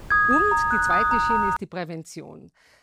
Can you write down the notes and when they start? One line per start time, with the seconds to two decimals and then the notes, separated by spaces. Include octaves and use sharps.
0.10 D#6 G#6
0.31 D#6
0.51 A#5
0.71 F#6
0.91 D#6
1.11 A#5
1.30 A#5